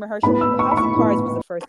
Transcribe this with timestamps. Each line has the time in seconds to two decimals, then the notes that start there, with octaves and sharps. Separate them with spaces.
0.22 A2 E3 B3 B5
0.41 E6
0.59 C#6
0.71 B5
0.77 C#6
0.96 A2 E3 B3